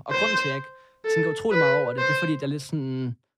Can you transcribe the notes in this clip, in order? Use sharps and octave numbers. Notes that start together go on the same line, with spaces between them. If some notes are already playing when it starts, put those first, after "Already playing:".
C5
A4
B4
C5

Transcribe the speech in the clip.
Og grunden til, at jeg ikke tænker utrolig meget over det, det er fordi, at jeg lidt sådan